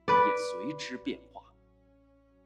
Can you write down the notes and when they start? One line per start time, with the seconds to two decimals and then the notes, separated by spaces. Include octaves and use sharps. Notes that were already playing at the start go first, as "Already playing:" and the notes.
0.08 B4 D5